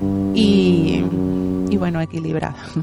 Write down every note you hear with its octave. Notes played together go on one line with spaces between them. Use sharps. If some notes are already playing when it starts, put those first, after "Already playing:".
Already playing: G2
F#2
F#2